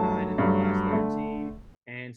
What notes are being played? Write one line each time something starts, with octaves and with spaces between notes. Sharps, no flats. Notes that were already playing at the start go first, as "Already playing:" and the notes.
Already playing: G2 F#3 A3 A5
G2 F#3 A3
D3 A3